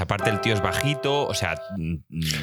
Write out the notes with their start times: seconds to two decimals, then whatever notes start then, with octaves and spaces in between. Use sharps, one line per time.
0.19 G4 C5 D#5 E5 G5